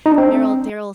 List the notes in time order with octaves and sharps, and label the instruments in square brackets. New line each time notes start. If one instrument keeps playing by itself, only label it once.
[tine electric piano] D#4
D4
C4